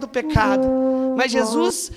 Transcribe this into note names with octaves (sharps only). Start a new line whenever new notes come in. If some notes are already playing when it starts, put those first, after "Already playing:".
D#4
D4
C4
A#3
A3
A#3